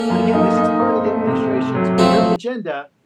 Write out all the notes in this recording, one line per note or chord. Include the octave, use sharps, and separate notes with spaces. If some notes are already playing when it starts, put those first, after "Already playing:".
Already playing: A3 A#3 C#4
F#2
D#4
D#4
C4
A3
C3
A3
F#3
F3 A3 C4